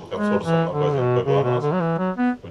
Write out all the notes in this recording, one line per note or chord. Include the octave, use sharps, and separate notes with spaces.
G#3
E3
D3
C#3
B2
C#3
B2
D3
F#3
E3
F#3
B3